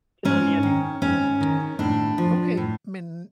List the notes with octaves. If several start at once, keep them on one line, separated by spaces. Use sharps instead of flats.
G#2 C#4
D#3
G#2 C#4
D#3
A2 D4
F3
A2